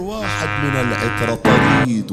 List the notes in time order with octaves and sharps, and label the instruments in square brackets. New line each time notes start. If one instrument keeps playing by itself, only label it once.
[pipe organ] G#2
[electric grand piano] E2 [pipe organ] A2 G3 [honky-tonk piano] D3 A3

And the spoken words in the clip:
واحد من العترة طريد